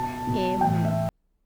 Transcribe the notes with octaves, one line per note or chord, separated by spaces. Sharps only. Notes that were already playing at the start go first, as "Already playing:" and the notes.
Already playing: B2 A5
B2
A2 E3 G5
E5